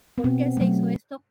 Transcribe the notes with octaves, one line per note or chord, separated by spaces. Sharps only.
B3
B2 C4
F#3 A3